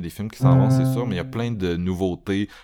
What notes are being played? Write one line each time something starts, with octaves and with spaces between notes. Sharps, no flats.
C3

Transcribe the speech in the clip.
des films qui s'en vont, c'est sûr, mais il y a plein de nouveautés